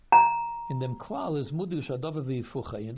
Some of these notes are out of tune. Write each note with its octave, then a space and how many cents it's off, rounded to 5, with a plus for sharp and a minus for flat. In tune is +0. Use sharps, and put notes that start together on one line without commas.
A#5 +5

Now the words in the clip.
In them klal is mudush In